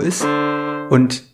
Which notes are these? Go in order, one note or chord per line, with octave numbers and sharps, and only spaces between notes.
D3 C5